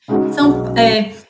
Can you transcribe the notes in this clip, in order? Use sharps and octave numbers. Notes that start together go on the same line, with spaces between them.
C#3 G#3 D#4 F#4
B1 B2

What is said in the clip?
São, é,